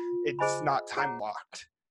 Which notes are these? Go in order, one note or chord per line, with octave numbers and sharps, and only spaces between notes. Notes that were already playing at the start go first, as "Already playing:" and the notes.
Already playing: F4
G#4 C5 D#5 G#5 B5
G#4 C#5 F#5 A#5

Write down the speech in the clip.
it's not time locked